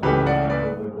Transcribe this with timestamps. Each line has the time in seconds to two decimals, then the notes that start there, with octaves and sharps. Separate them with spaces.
0.03 C#2 C#3 E3 A3 G4 B4
0.26 D5 F#5
0.50 B4 D5